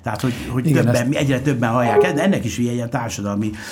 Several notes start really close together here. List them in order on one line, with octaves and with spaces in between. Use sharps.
F5 G#5 A4 C5 G#4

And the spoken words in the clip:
Tehát, hogy, hogy Igen, többen, ezt... egyre többen hallják. Ennek is ilyen társadalmi